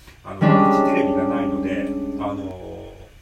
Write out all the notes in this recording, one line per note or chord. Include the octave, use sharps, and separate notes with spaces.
G3 G#3 C#4 D4